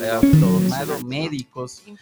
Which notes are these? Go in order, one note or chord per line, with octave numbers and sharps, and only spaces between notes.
C#4
D#3
F#3